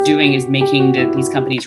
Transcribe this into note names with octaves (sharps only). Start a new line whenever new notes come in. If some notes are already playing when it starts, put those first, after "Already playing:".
Already playing: G4
F#4
G4
F#4
E4
F#4
G4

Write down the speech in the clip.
doing is making the, these companies